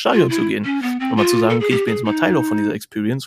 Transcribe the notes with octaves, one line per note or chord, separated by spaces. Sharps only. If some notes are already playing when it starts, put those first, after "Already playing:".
F4
E4
C#4
B3
C4
F4
A4
G#4
G4
G#4
D#4